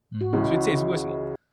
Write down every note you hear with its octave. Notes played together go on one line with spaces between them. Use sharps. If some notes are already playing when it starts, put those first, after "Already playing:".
F#4
C#2 C#3 E3 G#3 E4
F#4